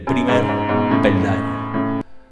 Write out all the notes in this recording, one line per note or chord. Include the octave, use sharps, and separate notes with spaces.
F#2
G#2
G#2
G#2 B2
A2 C#3
A2 C#3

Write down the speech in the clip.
primer peldaño